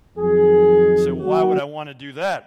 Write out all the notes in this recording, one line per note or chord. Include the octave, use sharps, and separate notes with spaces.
F2 D#3 F#3 G#4
D#2 D3 F#3 F#4